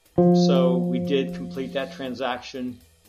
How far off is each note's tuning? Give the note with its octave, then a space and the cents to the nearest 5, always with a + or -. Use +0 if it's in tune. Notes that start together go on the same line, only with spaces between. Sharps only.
F3 +15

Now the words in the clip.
So we did complete that transaction.